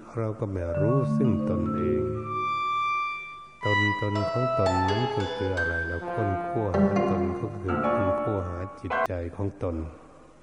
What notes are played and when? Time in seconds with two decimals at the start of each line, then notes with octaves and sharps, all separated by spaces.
0.58 D5
0.75 D3
0.88 C#6
1.04 A3
1.25 D#4
1.39 C5
1.52 A2
1.66 E6
1.78 F#4
2.17 D6
3.63 B5
4.15 E5
4.66 A5
4.88 G#4
5.20 B4
5.57 G6
6.01 F3
6.74 G3
6.96 F4
7.68 D2 A#2 E6 F6
7.83 D5 G#5 C#6
8.90 B4 E5 F#5 C6 C#6 G6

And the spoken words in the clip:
เราก็ไม่รู้ซึ่งตนเองตนตนของตนนั้นก็คืออะไร เราค้นคั่วหาตนก็คือคุณคั่วหาจิตใจของตน